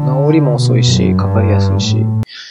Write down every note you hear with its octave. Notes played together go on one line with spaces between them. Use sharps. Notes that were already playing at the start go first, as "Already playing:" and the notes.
Already playing: D3
B2
F#2
G2
A2